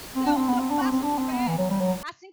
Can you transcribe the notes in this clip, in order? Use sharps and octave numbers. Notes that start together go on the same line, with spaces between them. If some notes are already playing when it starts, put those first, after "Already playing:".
C4
D4
C4
B3
C4
D4
C4
C4
D4
C4
B3
E3
F#3
G3
F#3